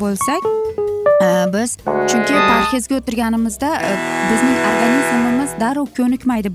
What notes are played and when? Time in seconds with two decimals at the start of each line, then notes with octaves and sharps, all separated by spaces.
0.21 C#6
0.45 A4
0.78 G#4
1.06 D5
1.87 D2 G#3 F#4
2.33 G3 A5 D#6
3.79 E2 B2 E3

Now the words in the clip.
bo'lsak e, biz chunki parhezga o'tirganimizda e, bizning organizmimiz darrov ko'nikmaydi